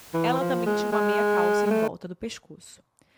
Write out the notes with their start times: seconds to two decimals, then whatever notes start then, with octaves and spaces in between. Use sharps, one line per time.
0.14 E3
0.40 F3
0.66 G#3
0.92 G#3
1.66 G#3
1.71 A3